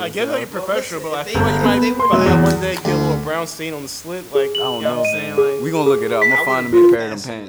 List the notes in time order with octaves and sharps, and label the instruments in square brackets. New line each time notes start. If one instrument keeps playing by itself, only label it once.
[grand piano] G1
B3
C6
F#3
E2
[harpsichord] D2
[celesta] G#4
F#7
D#5
D#7
G#4
G#4
B6
F4